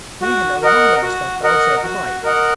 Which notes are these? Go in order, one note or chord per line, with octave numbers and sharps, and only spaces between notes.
F#4
A#4 D#5 F#5
F#4
A#4 D#5 F#5
F#4
A#4 D#5 F#5